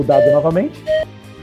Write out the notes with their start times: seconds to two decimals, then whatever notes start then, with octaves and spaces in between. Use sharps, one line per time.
0.12 D5
0.87 D#5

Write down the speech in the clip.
o dado novamente.